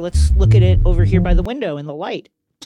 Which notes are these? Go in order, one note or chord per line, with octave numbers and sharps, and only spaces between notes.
D2
B1
A2
F#2
D1
G2
F3
E1